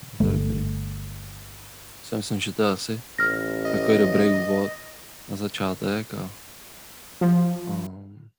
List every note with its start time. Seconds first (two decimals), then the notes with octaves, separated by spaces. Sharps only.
0.20 G1 A3
3.19 A1 F6 A#6
3.66 D#5
7.21 F3